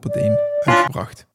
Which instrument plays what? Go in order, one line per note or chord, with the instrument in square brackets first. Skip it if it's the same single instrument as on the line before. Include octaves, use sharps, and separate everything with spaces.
[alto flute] D5
[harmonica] C#4 D4 [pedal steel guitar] F4